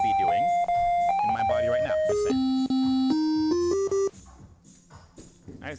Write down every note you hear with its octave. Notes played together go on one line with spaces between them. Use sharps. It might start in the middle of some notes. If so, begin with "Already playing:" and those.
Already playing: G5
F5
F5
G5
G#5
G5
G5
D#5
D#5
G#4
C4
C4
D#4
F4
G4
G4